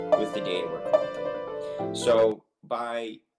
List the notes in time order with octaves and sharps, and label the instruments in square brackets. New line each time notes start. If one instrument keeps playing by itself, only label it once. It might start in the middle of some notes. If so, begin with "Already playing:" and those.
Already playing: [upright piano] G2 F3 A4 B4 F5
D5
C5
B4
C5
D5
C5
B4
C5
B4
A4
A2 F3 A3 C4 G4
B4
A4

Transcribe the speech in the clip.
with the data we're collecting so by